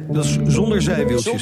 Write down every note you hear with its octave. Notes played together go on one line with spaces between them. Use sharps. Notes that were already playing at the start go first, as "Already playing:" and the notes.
Already playing: D#3
D3
D2
G#3
D2 A#4
G#3
A#4
D2
B4